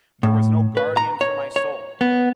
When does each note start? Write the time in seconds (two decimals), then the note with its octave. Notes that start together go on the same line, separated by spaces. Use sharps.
0.23 A2
0.77 B4
0.97 A#5
1.21 C#5
1.56 C#5
2.01 B3